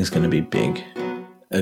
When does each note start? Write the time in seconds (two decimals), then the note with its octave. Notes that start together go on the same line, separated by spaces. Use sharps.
0.12 F#3 B3 F#4
0.54 F#3 B3 F#4
0.96 F#3 B3 F#4